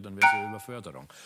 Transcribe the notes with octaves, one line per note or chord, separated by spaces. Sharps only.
G5 A#5 F#6 C#7 D7